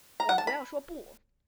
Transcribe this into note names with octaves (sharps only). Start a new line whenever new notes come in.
A#5
F#5
A5
B5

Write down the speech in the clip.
我们不要说不，